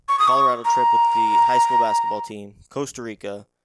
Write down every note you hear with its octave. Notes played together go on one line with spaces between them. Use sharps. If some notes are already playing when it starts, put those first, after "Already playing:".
C#6
D#6
C#6
A#5